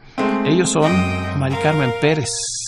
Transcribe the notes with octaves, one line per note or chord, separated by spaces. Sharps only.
G#3 A3 C4
F#2 D#5 G5
A#4 F5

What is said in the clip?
Ellos son Mari Carmen Pérez,